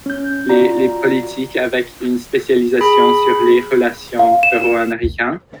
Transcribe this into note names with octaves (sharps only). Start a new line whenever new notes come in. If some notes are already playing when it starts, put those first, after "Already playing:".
C#4 G6
F4 F#4 D5 A#5
G#4 B5
F5
E7